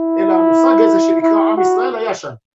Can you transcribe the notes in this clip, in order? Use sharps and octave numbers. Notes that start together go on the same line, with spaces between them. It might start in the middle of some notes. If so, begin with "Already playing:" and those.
Already playing: E4
E4
F#4